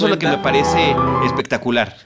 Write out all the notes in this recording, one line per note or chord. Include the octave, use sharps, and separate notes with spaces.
G3 G5
E2
G#5
E2
G5
G#5
C3
C3 D6
B5
C3 C6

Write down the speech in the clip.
lo que me parece espectacular.